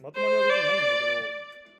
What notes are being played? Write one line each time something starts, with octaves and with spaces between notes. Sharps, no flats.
C5
D5